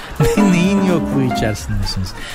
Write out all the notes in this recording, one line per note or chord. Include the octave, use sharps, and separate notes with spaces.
C2 A#4 D5 G#5 E6
B3 D4 A4 D5 F5 B5
D3 G#3 A3
G2 C#3 G3
A2 C3 F#3
F5